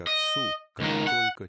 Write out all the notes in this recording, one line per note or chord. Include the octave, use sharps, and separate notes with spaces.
D#5
C#2 D#3
F#5